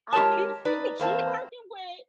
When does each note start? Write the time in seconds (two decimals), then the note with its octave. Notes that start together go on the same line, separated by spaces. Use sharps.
0.13 G#3 G4 A#4 C#5 A5
0.65 D#4 B4 D5
0.99 E2 A#3 C4 A5